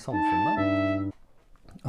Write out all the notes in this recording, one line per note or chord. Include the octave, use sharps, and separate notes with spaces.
D#4 A5
G2 E5